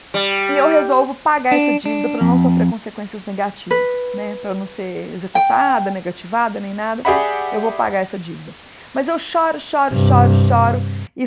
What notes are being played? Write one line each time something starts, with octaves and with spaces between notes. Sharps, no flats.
G3
D4
D4
F2
B4
G5
G4 G#4 D5 E5 F#5 B5
G2 C3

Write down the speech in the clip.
e eu resolvo pagar essa dívida para não sofrer consequências negativas, né? Para não ser executada, negativada, nem nada. Eu vou pagar essa dívida. Mas eu choro, choro, choro, choro e